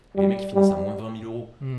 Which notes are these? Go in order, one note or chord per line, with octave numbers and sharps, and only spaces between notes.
G3
G3